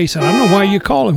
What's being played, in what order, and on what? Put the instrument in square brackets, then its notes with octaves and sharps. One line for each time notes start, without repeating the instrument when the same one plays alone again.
[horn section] E3 A#3 G4 [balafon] F4 [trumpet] D#5 [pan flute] G#5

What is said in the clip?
He said, I know why you're calling.